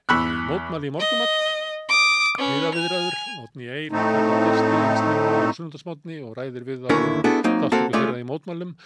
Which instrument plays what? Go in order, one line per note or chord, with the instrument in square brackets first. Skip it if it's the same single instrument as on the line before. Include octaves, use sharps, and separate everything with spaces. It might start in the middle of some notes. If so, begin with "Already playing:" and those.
[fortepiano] E2 B5 C#6 E6 F#6
[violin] D#5
D6 D#6
C#4 B4
G#5 F7
[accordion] A2 A3 C4 D#4
[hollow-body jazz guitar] D#2 D3 C#4 E4 A#4 B4
B3 D4 E4 F#4 G#4 A4
F#3 A#3 C4 D#4
A#3 C4 F#4 A4 F5
G#3 A3 C#4 F4 D5